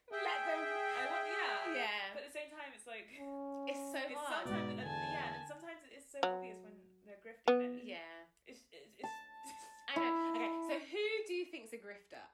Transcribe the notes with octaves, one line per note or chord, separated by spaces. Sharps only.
G#4 E5 G5
C#4
G#2 B2 B3 D5
E2 D3 G#5 A5
F#3
B3
A5
E4